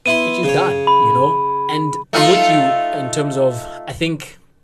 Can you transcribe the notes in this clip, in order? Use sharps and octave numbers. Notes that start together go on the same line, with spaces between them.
B3 E4 C6 D#7
C#3 C#5
B5
A3 D#4 F4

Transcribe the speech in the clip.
which he's done, you know. And I'm with you in terms of I think